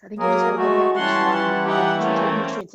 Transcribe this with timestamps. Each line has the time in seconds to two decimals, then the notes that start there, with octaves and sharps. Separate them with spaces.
0.19 F#3 A#3 G#4 A#4
0.57 G#3 A3 F#4
0.97 E3 G3 C#4 F#5 A5 C6
1.34 F#5
1.66 D#4 G4 E5 F#5
1.99 A3 A#3 C4 C#4